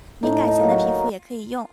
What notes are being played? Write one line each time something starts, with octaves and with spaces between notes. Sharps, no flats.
A2 D#4
D#4
F#3 A#3
F#4